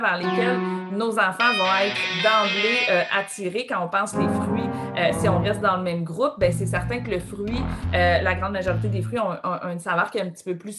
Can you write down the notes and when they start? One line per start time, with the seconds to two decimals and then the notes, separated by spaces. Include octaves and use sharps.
0.23 F#3 F4 F#4
1.41 D#5
1.65 B2
1.96 F#3
2.20 C5
2.45 A#3
2.57 G#3
2.73 B3
4.11 A1 F#2 E3 G#3 C4 C#4
4.45 C3 G3 A#3
5.04 A1 F#2 E3
6.41 A#2 E3
6.76 B1
7.20 G#1
7.47 E1
7.82 F#1 F2
8.67 A2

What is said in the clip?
vers lesquels nos enfants vont être d'emblée euh, attirés quand on pense les fruits. Euh, si on reste dans le même groupe, ben c'est certain que le fruit, euh, la grande majorité des fruits ont, ont une saveur qui est un petit peu plus